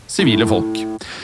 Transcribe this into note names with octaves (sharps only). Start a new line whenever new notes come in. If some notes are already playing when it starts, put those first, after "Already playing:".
A2